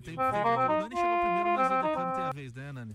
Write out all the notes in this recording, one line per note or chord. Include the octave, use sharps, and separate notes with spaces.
C4
G#3
A#3
C4
D#4
F4
F4
C4
C4
D#4
C4